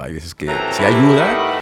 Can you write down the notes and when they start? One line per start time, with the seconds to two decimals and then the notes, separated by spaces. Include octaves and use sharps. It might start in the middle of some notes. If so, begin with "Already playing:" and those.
0.48 C3 E3 F#3 A4 A#4 A#5
0.79 E4 G4
1.19 D#3 G3 A3 B4 F#5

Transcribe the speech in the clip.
Hay veces que sí ayuda